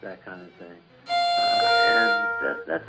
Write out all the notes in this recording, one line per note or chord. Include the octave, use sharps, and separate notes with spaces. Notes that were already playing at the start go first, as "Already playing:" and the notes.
F5
A#4